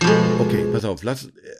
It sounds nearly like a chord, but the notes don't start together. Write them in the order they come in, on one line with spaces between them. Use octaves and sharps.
F3 B2 G#3